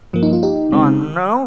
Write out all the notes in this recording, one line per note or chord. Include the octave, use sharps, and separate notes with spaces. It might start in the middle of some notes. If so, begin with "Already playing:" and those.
G2 F3 A#3
D#4
F4
D#4 G4
C#3 G#3 C4